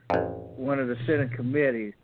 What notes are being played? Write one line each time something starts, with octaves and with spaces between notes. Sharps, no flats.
A1 F2